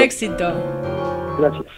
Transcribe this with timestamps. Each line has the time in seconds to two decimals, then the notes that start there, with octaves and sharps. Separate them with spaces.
0.22 B3 D#4 E4 C5 D5 F5
0.46 C#3 A3 A#3 F4 C5 C#5
0.83 F2 G4 A#4 G5 C6 D7
0.97 F4 G4 A#4 C5 G#5 C#6
1.27 D#3 C#6 E6